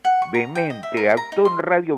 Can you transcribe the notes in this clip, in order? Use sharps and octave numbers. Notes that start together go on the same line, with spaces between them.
F#5
C#6
A#5
G5
D#5
E5
A#4
A#5
D#4
C6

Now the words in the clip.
Vehemente, actuó en Radio